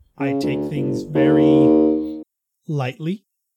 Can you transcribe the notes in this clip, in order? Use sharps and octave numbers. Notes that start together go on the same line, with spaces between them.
C#3
D2
G1
D#2